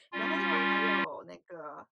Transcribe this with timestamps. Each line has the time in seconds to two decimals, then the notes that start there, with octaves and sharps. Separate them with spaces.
0.12 G3 C#4 F4
0.51 A#4